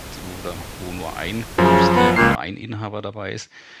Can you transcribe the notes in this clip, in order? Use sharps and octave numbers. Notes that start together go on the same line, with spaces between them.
F#2 C#3 F3
B3
C#2 A#2 C7